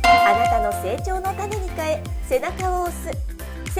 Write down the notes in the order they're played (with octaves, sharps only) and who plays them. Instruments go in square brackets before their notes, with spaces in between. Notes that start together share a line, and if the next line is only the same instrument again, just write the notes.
[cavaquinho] F5 C6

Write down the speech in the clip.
あなたの成長の種に変え背中を押す。